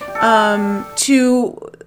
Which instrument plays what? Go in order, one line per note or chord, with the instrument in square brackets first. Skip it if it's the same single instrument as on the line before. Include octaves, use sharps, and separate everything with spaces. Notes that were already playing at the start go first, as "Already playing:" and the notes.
[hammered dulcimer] D5
G4
A4
A5